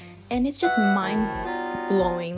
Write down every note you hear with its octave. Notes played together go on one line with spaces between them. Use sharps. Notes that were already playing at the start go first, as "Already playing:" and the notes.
B3 F#4 E5 F#5
F#2 C3 D#3 F3 A3 E4
F#3 G3 B3 D#4 F4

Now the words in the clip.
And it's just mind blowing.